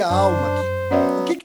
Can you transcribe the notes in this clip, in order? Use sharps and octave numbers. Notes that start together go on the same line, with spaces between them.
F#2 D4 C5
F#3 B3 C#4 D5 E5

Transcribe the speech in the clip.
a alma, que, o que, que